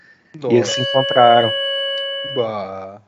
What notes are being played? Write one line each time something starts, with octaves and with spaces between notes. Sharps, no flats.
C#5 F#7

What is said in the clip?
Nossa. e eles se encontraram. Bah.